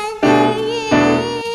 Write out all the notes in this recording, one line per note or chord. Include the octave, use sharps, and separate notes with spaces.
B2 A3 D4 G4
E2 B2 A3 D4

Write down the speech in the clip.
的人。